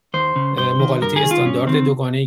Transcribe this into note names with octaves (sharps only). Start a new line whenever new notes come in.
D#2 C5
C#3
G2 C5
D#3
G2 A#4
G#4
D#3
F4
G2 C#4
D#3 C4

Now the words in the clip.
مقالطه استاندارد دوگانه